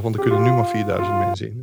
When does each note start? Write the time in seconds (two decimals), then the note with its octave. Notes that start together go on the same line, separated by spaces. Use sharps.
0.18 G4
0.31 F4
0.99 F4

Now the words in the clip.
Want er kunnen nu maar 4000 mensen in.